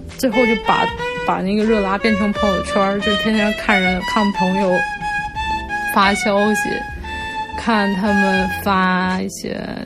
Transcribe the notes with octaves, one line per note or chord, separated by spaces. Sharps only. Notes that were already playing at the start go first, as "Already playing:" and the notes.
A4
A#4
B4
B4
C#5
D5
D5
D#5
E5
F#5
B5
A5
G#5
G#5
A5
G#5
F#5
G#5
A5
A#5
G#5